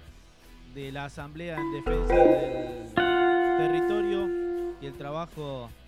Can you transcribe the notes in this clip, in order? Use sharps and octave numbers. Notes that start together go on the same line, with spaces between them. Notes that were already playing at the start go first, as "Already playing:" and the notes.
E4
F1 B3 A4 B4
F4 B4 C5 D#5 G5
D#4 E4
F4 F#5